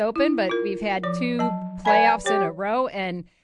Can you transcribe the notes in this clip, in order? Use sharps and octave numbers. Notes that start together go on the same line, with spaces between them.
E4
F4 A#4
F3 C#5 D6
F#3 A5
B4 D5 G#5 B5
G4 C#5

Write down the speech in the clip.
Open, but we've had two playoffs in a row, and